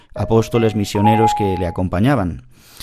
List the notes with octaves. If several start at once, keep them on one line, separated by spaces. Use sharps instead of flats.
D#5
F#5
A#5
G#5
F#5
G#5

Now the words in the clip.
apóstoles misioneros que le acompañaban.